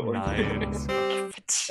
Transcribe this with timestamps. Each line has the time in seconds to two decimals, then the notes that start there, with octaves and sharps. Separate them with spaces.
0.07 G3
0.26 D2
0.43 C#2 B2 D3
0.89 G3 C4 G4